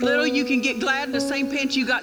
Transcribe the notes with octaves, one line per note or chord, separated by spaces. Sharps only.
B3
C#4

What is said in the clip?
little you can get glad in the same pants you got